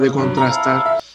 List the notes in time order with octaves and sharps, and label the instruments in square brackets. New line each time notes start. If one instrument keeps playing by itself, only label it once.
[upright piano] G2 F#3
A#5
[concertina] E4 A4 F5
[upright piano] E5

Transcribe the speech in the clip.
de contrastar